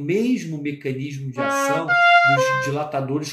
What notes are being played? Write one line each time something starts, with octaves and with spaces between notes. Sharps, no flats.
C#4
F5
C5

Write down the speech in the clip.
mesmo mecanismo de ação dos dilatadores